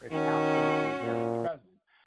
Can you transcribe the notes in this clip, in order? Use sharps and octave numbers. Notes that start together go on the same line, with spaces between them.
D#3 C#4 F#4
A#2